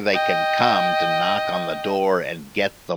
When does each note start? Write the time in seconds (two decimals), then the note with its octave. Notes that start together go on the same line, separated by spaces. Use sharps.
0.13 D#5 G5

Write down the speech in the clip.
they can come to knock on the door and get the